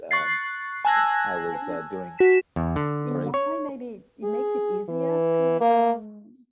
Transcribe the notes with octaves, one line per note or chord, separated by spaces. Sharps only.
C#6 F#6 A6 C7
G#5 A5 E6 F#6 G#6 A#6
F#4 B6 E7
E2
D3
C#5
G#4
E3
A#3